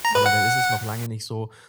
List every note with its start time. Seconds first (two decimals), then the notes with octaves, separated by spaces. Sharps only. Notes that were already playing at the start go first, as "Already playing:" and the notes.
0.05 A#5
0.15 B4
0.26 F#5